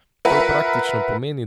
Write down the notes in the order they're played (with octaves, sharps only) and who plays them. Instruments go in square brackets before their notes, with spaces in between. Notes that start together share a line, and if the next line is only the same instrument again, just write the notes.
[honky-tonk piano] F4 A#4 B4 E5 F#5